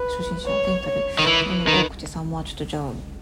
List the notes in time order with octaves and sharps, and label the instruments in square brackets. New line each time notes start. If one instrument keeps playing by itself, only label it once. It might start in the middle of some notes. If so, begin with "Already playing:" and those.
Already playing: [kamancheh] B4
C#5
C#5
[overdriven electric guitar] D#3
[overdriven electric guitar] E3 [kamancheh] B4
[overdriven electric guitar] D#3